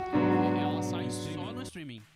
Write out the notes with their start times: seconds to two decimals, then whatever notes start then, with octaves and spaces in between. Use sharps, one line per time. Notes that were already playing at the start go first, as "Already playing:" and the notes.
Already playing: F#4
0.13 G#2 F#3 B3 D4